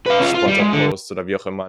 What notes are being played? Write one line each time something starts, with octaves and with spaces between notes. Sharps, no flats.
B4 F5
C#4 F4
F4
G3
G#3
D3